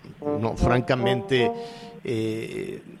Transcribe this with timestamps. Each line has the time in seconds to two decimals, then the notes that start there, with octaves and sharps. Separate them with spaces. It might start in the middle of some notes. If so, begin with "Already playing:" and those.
0.22 D3
0.60 F3
0.99 G3
1.37 A#3